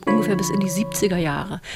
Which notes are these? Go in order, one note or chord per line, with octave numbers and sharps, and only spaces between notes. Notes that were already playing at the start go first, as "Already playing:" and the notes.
D3 F3 C#5 B5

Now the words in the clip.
ungefähr bis in die 70er Jahre.